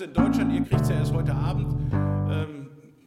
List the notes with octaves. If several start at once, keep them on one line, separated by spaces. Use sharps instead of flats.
A1 A#3 C4 C#4
D#1 B2 D3 A3
G1 G2 D3